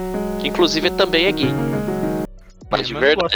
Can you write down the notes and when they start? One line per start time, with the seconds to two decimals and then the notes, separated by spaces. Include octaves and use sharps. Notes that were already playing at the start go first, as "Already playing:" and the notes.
Already playing: F#3
0.14 G#3
0.82 F#3
1.28 D#3
1.43 C#3
1.58 A#3
1.73 G#3
1.88 F#3
2.03 D#3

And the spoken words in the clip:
Que inclusive também é gay. Mas É, de mas eu não verdade.